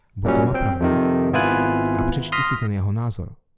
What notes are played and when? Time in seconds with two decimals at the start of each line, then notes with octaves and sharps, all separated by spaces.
0.24 F#2 A#2 F#3 G3 C#4
0.54 C4 G5
0.80 F2 C3 D#3
1.33 G#1 B3 E4 F4 G#5 F#6
2.32 C6 D#6 F6 A#6 B6